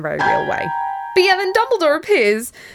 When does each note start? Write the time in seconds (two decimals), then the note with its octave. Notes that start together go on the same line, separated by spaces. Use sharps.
0.19 G5 G#5 A#5 B5 G6 G#6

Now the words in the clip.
very real way. But yeah, then Dumbledore appears